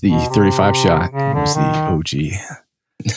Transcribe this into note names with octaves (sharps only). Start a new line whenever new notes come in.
B2
C3
C#3
D3
D#3